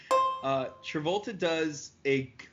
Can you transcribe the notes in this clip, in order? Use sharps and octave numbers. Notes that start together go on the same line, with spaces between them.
C5